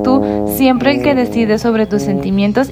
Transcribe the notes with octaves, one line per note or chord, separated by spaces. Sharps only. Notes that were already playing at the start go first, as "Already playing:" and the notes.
Already playing: G#2
B2
G#2
C#3